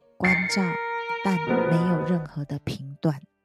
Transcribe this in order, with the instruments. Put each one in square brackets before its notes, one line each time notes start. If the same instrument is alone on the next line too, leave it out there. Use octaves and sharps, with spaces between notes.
[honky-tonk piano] A6 C7 C#7
[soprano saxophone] A#4
[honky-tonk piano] B2 F3 B3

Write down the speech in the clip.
关照，但没有任何的评断。